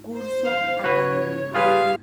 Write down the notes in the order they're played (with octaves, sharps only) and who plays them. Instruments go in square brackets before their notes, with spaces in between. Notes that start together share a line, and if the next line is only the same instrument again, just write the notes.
[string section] C5
[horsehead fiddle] F5
[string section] C#3 [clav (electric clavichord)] F#4 B4 [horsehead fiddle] C#5
[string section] G3 [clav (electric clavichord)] F4 G#4 B4 [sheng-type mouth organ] F5